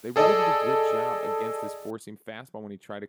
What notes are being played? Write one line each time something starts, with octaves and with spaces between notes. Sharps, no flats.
G#4 A4 D5 D#5